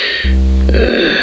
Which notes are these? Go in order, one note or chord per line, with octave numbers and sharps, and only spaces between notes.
C2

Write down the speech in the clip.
Äh,